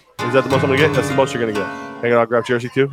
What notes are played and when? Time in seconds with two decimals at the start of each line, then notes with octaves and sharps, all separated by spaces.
0.19 G#3 D4 F4
0.50 G#2 C#3 E3
0.77 F#2 D3 F#3
0.94 C#3 D5
1.08 D#5 F5 A#5
1.55 A3 A#3 B4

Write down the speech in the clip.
Is that the most I'm going to get? That's the most you're going to get. Hanging autograph jersey too.